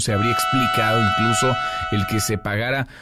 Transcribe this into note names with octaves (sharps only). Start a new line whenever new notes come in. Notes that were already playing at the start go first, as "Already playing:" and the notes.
E5 F#5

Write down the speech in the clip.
se habría explicado incluso el que se pagara